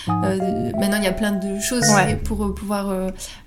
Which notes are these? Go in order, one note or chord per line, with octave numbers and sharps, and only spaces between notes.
G#2 F3 D#4 F#5 G#5 D#6
G4 D#5 F5
E5 G5
D3 A3 B4 F5 F#6 A#6
C#2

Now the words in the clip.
euh, maintenant, il y a plein de choses Ouais. pour pouvoir